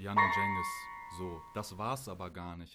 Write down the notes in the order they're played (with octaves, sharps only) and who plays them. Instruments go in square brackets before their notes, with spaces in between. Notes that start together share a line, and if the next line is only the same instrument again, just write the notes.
[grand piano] A#5 B5 C#6 A6 A#6 C7